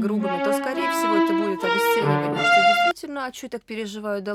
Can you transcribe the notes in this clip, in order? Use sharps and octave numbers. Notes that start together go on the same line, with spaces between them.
C#4
E4
A#4
D3
F5